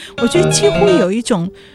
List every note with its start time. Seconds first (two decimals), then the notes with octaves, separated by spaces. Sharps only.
0.18 C#4
0.35 D#2
0.51 G#5
0.63 E4
0.75 F3
0.87 D#4